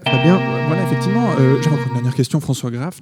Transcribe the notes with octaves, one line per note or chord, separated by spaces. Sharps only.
C3 A#3 E5 G5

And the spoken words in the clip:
Fabien Voilà, effectivement. Euh, j'avais encore une dernière question, François Graff.